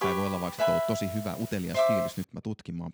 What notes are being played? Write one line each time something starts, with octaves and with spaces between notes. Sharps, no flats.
G4 B4 G#5 C#6
B4 E5 G#5 B5
C5 E5 D6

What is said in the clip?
Tai voi olla vaikka, että on tosi hyvä, utelias fiilis, nyt mä tutkin, mä oon